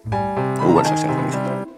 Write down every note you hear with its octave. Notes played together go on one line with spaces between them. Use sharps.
G3 G#5
C3
D#3 B5
A#5
A5
D#3 G#5
C3
G3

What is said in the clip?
Oerhört sexuellt aggressiv.